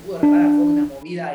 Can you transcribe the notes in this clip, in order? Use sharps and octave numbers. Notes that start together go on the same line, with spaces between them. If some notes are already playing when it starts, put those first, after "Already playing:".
D4